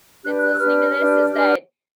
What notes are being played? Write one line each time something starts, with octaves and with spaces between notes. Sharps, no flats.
D4 G4 B4 F#6
F#6
E6
D4 G4 B4 F6
D4 G4 B4
D4 G4 B4 F6